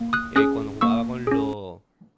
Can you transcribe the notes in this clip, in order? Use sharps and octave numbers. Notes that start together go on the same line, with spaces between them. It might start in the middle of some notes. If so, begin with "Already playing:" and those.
Already playing: A#3
D#6 F#6
C#4 G#4 D#6 F#6
A#3 C#6 E6
C#4 G#4